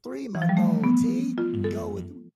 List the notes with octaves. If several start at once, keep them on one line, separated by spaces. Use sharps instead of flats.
E3
F3
G3
A3
B3
F4
A4